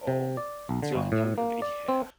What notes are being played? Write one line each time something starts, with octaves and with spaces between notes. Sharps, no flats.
C3
D5
B1
D3
G1
A2
A#3
D5
C4